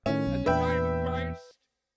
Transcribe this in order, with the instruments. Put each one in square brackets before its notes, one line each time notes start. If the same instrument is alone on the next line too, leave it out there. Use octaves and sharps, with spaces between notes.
[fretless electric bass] A2 D#3 [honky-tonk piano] C#4
[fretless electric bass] B1
[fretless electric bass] E2 A#2 D4 [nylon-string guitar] B4 [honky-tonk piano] E5 G5